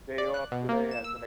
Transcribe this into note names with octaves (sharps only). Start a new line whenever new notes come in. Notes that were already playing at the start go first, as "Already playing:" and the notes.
D5
F#6
B2
A#3
E7
E6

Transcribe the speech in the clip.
day off today. I said I